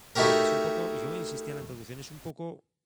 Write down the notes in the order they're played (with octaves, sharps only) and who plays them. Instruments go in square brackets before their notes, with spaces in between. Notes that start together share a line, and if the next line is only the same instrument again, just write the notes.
[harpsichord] A3 D#4 E4 F#4 G4 A#4